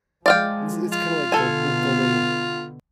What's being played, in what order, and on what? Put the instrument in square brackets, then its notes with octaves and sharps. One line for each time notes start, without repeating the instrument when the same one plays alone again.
[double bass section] F3 G#3 [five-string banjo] D5 F5 G5
[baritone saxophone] F4
[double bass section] B2 D3 B3 [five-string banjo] A4 G#5